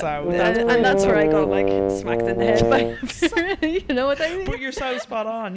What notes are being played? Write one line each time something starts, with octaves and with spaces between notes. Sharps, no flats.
F3
A#3
G3
D#3
G2
A#2
A#2